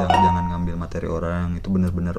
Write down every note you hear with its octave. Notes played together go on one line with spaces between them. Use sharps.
F#5 A#5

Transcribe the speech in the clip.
jangan jangan ngambil materi orang itu benar-benar